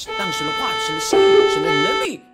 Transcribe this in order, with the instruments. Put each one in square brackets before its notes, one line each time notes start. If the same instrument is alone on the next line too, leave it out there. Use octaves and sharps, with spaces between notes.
[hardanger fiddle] A4
[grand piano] G4 [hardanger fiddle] A4
[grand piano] G#4
G4
[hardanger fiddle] A4